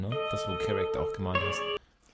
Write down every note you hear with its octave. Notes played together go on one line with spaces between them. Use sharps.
A4 D#5
C#5
G#4 D5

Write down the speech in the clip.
ne? dass du Charakter auch gemalt hast.